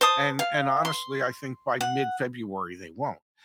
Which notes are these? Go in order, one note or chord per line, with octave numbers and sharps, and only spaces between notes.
C5 A5 D#6
F5
C6
F#5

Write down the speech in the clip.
And and honestly, I think by mid February they won't.